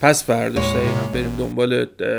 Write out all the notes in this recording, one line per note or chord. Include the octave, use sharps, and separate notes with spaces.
D#2 A2 G#3 C#5
A2 C3
A1